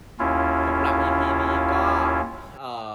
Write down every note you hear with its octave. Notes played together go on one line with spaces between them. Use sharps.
D#2 C#4 E4 F4